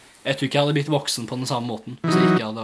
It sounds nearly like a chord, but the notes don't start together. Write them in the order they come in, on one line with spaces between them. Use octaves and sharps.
E3 D#4 F#3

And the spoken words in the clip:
jeg tror ikke jeg hadde blitt voksen på den samme måten hvis jeg ikke hadde